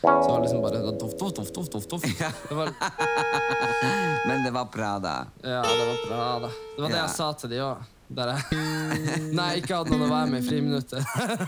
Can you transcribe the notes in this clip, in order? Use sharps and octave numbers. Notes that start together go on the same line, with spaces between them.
E2 C#4
A#4 G#5
A4 A#4
D#3
B3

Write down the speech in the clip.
Så det var liksom bare toff, toff, toff, toff. Det var, Men det var Prada. ja, det var bra, da. Det var det Ja. jeg sa til de òg. Nei, jeg ikke hadde noen å være med i friminuttet.